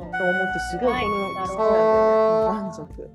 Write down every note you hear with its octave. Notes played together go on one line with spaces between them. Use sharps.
F#5
C#6
A3